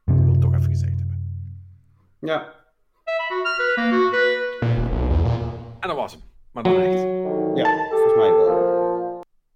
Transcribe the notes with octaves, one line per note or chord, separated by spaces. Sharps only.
F#2 C3
E5
B5
F#4
F6
B4
A#3
F#4
B4
A#2
D#1
B1
E2
A#2
F#3
C2 D3 D#3
A5
G4 A4
A#2 F3